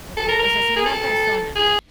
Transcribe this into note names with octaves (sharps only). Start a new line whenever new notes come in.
A4
A#4
A#4
G#4
A4
G#4